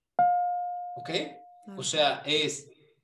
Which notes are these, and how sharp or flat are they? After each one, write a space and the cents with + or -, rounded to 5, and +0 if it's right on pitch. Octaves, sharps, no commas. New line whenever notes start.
F5 +30